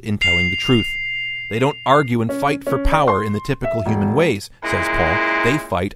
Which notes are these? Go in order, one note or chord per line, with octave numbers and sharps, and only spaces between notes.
C7 F7
C#4
C#4
D5
C6
E5
E1
F#2 A#2 G#3 E4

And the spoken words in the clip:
in telling the truth. They don't argue and fight for power in the typical human ways, says Paul. They fight